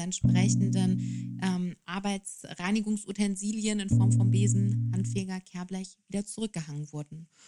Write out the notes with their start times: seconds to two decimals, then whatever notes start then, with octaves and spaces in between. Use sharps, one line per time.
0.24 B2 F#3 A#3 C#4
3.91 A#2 A#3 C#4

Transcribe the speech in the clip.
entsprechenden ähm, Arbeitsreinigungsutensilien in Form von Besen, Handfeger, Kehrblech wieder zurückgehangen wurden.